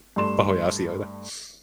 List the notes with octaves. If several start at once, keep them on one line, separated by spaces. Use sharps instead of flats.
G2 A3 C6 E7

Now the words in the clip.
pahoja asioita.